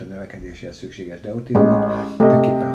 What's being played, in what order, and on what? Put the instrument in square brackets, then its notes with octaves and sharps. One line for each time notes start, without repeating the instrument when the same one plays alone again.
[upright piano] A1 [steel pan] G#3
[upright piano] C3 D#5 [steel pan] A3